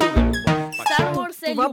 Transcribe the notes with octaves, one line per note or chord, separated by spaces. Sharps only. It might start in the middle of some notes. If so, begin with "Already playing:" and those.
D#4
A#1
G#6
D#3
E7
G#5
D3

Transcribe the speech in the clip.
друга любов. Ще- Wars е Това любов.